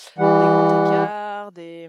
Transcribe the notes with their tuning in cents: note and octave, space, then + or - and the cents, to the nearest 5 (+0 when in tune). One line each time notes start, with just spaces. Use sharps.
E3 +0 G3 +30 F#5 +0